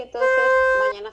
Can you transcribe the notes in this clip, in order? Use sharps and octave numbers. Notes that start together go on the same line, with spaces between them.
C5